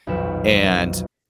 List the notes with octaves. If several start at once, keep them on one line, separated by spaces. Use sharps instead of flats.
D#1 B1 F2 F#4 B4 E7